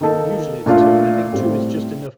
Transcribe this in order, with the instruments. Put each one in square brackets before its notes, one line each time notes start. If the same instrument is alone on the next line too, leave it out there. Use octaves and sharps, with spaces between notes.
[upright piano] D#3 A#3 D#4 A4
A#2 A3 D4 F4 A4
A2 G3 C4